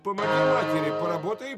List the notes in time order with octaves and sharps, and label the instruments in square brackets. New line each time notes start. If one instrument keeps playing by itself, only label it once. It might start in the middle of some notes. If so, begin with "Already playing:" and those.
[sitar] G#2 D#3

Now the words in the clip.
помоги матери, поработай